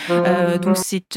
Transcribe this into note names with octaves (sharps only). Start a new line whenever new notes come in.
F3
F#3
F#3